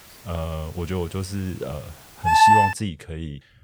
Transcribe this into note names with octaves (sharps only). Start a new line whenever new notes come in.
A5